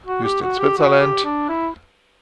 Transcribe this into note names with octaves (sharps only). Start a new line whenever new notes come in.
F#4
G4
F#4
G4
F#4
G4
D4
E4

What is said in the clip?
used in Switzerland